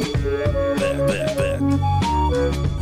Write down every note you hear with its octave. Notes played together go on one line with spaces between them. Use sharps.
G#4
D5
C#5
C#5
C#5
D#5
C#5
C#4
G#5
A#5
B4